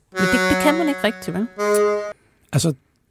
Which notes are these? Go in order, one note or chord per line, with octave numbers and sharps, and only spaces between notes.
F#3
G#3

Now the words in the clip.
Men det, det kan man ikke rigtigt, vel? Altså,